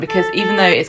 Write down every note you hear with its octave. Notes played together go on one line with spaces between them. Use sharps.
A4
A4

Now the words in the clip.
because even though it's